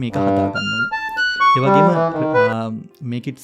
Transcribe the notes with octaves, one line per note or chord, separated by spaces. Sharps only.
G2
F6
A5
F#6
C#6
G3
E3
D#3
B4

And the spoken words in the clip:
මේක හදාගන්න ඕන. ඒවගේම මේකට